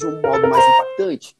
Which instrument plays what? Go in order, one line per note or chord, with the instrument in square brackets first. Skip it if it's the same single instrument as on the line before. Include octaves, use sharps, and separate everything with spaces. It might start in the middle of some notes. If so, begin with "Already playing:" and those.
Already playing: [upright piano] A4
A#4
A4
A#4
[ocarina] B5
[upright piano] C5 [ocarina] A#5